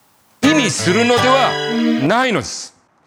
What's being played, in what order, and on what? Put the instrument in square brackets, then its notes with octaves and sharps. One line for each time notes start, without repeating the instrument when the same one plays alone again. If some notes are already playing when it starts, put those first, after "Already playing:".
[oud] D#3 B3
[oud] A2 [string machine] B5 G#6
[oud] D3 G4 D5
[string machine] A#3 D#4